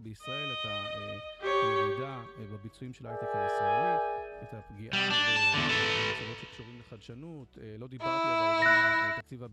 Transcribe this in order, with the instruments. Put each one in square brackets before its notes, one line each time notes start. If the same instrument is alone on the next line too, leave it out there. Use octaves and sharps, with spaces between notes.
[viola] D#5
G4 C#5
[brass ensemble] G#4 A#4 D5 E5 G5 G#5
[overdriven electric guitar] G3
D4
A5
E2 D3
A4 B4
[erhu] E4
[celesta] F#6 A#6